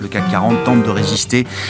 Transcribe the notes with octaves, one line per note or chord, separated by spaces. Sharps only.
F3 F#3 F#5 D6 A6
E4 G#4 A#4 A5 D6
D#4 G4 C5
G1